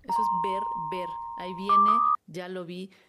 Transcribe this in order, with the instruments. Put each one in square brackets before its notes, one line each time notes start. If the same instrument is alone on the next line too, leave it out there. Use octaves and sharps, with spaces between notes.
[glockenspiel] A#5
C6
D6
D#6